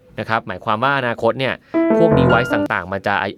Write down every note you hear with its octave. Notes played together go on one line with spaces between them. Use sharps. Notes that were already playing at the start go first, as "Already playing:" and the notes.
E4
A3
F1
F6
D4